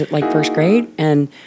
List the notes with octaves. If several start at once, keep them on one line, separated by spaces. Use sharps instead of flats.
A#3 D#4 E4 F#4 G#4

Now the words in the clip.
at like first grade, and